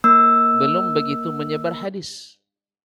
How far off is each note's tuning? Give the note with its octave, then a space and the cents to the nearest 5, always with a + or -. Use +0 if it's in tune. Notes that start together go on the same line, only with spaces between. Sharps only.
A#3 +0 E6 +0